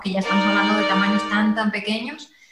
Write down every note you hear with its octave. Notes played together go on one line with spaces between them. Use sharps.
D#4 A#4 D5